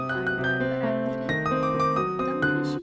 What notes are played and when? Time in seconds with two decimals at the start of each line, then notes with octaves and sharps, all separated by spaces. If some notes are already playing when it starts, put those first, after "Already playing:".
Already playing: C3 D#6
0.09 F#6
0.15 F#3
0.27 F#6
0.38 C3
0.44 G6
0.60 C4
0.83 A3
1.06 A3
1.28 D#3 A#6
1.46 D#6
1.51 C4
1.63 D6
1.74 D#3
1.80 D6
1.96 F#3 D#6
2.19 C4 D#6
2.42 D3 F#6